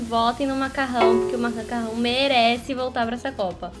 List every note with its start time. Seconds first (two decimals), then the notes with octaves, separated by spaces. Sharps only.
1.01 F#4 G#4 C#5 F#5 A5 B5